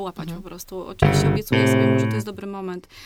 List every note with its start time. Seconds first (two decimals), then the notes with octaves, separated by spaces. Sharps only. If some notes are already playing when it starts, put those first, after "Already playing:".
1.02 G1 C#3
1.52 A2 C3